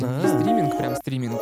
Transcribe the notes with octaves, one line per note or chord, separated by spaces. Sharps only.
D4 D#4 F#4
F5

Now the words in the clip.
не А. стриминг, прям стриминг,